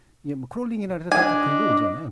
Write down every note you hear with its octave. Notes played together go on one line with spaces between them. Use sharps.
D4 D#5 G#5